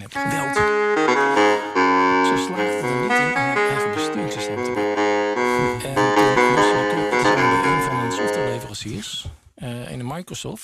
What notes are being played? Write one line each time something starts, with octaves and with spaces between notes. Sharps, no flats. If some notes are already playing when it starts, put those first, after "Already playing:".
C#4
G#3
D#3
B2
C#3
G#2
F#2
G#2
B2
B3
C#4
G#3
G#3
D#3
G#2
G#2
B2
G#2
G#2
B2
G#2
G#2
B2
G#2
G#2
B2
G#2
F#2
F#2
F#2
G#2